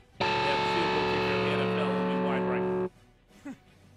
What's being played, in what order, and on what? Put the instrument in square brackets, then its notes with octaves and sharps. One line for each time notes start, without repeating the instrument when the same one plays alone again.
[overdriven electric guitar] F#3 A4